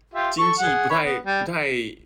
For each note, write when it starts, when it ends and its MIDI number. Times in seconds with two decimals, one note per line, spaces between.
0.14 0.31 65
0.14 0.31 67
0.14 0.31 76
0.39 0.53 69
0.39 0.53 85
0.59 0.88 68
0.59 0.88 78
0.90 0.98 73
0.90 0.98 83
1.04 1.19 59
1.26 1.42 55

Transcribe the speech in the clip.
经济不太、不太、